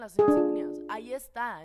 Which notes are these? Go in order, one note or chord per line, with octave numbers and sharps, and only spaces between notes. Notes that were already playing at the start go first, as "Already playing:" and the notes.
G#4
D4
F4